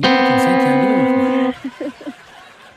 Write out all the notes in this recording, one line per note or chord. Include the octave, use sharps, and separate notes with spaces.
B3 C4